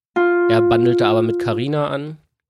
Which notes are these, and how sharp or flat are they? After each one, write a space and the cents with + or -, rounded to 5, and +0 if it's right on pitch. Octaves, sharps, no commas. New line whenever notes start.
F4 +5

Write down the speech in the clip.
er bandelte aber mit Carina an.